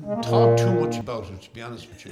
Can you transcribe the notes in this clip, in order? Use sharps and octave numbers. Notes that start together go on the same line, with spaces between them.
G#3
A#3
A#2